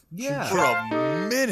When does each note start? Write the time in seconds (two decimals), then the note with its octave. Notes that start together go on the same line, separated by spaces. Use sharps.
0.59 C5 F5 A5 C6
0.91 D#4 G4 A4 D#5